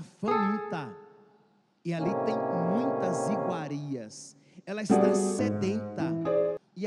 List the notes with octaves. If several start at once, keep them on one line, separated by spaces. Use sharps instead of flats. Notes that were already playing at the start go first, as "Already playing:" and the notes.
G#4 A4
A2 C3 D#3 A#3 C#4
G3 A3 B3 F#4 G#4 D5
G#2
E3
G#4 C5 D5